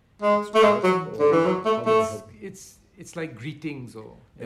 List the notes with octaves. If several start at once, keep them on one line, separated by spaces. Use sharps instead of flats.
G#3
A3
G#3
F#3
D3
E3
F#3
A3
A3